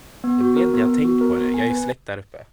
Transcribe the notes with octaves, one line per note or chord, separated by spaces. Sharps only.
B3
F#4
A#4
B3
B3
F#4
A#4
B3
G#5
B4